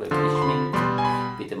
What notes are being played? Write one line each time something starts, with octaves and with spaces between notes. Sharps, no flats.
D3 F3 C6
C6
B5
B2 G3 C6
G#5
B5